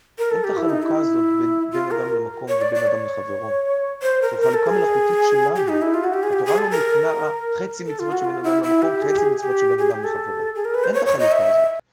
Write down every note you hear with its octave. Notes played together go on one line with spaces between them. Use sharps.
A#4
A4
G4
E4
D#4
E4
F4
A#4
C#5
D5
D5
C#5
C5
A#4
A#4
A4
G#4
G4
D#4
E4
F4
F#4
G4
G#4
G4
G#4
A4
A#4
A4
F4
F#4
F4
E4
E4
G4
G#4
G4
G#4
G#4
G4
G#4
G4
A4
G#4
A#4
B4
C5
C#5
C#5
D#5
E5